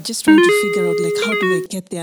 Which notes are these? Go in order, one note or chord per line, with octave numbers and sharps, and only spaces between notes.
D#4
F4
G#4
A#4
G#4
F#4